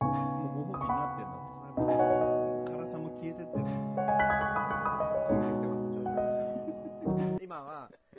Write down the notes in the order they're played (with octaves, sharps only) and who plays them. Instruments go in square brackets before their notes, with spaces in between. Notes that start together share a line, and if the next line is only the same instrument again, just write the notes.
[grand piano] C#3 B3 D#4 G#5 C#6
D#6
C#6
F#5 B5
B2 B3 D#4 D#5
D#5 G#5
C#5 F#5
C#5
D#5
C#3 G#3 C#4
C#5 F#5
D#5 G#5
F#6 B6
D#6 G#6
C#6 F#6
B5 D#6
C#6 F#6
B5 D#6
D#5
C#5
B2 G#3 D#4 C#5
F#5
D#5
D#3 F#3 D#4